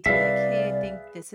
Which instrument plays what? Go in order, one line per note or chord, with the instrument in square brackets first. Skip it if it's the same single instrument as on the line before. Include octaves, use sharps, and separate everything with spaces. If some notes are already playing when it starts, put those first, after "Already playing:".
[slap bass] C2 [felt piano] G#4 B4 [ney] D5 [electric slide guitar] E5 F5